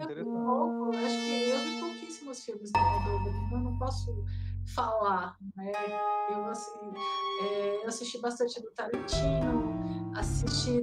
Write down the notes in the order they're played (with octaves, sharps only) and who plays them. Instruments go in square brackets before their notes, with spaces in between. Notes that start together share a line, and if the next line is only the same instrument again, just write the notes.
[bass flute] A#3
[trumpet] A4
[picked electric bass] F#1 [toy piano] A#5
[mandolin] G#4 D#5
[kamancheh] G4 C#6
[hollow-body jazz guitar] G4 C#5
[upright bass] A1 D#3 [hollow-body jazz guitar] E5
[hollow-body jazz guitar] A2 D#4 [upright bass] F3
[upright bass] G1 C#3
[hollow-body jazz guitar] D4